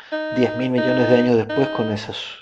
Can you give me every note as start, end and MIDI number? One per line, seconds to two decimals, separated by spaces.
0.12 0.66 63
0.78 1.28 63
1.49 1.92 63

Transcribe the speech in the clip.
10.000 millones de años después con esas